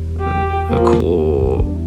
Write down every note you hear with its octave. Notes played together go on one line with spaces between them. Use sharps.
G4
F3 A#3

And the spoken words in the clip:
こ